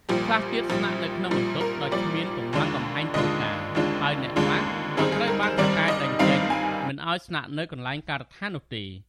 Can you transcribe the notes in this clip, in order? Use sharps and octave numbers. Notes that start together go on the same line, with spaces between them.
A#1 A#2 G3 G4
A#1 A#2 G3
A#1 A#2 G3
A#4
A#1 A#2 G3 D5
D#2 D3 G#3 D4 F4
D#2 D3 G#3 D4 F4 D#5
D#2 D3 G#3 D4 F4
D#2 D3 G#3 D4 F4
G2 D#3 G3 C4 D#4 G#4
G#4
A#4
C5
G2 D#3 G3 C4 D#4 D5
D#5
G2 D#3 G3 C4 D#4 F5
G#5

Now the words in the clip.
ខ្លះទៀតស្នាក់នៅក្នុងបន្ទប់ដោយគ្មានកម្លាំងកំហែងធ្វើការហើយអ្នកខ្លះក៏ត្រូវបានថាកែដេញចេញមិនឲ្យស្នាក់នៅកន្លែងការដ្ឋាននោះទេ